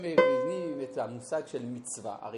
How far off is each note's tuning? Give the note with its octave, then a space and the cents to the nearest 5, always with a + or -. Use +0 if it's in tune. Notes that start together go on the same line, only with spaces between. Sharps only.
C5 -35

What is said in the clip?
מבינים את המושג של מצווה? הרי